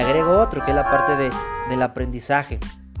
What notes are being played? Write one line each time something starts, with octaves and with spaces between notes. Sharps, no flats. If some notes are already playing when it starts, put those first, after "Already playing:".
C#4 E5 A5
C4
E4 D5 G5
F4 C#5 G5 G#5
G4
G#4 A#4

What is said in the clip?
agrego otro, que es la parte de, del aprendizaje.